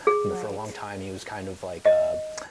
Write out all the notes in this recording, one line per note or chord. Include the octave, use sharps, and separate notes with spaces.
G#4
D#5